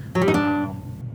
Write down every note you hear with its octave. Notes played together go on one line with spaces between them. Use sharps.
F#3
G3
D#4
D4